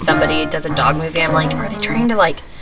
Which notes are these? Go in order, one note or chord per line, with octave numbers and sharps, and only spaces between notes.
D#2 D#3 D#4 F4
D#2 D#3
D#4
D#2 D#3 C4 D4
B3 C#4
A3
G#3
D#3 A3